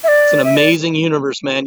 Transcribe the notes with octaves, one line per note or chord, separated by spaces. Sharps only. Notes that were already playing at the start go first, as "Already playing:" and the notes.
E5
D5
E5
D5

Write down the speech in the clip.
it's an amazing universe, man.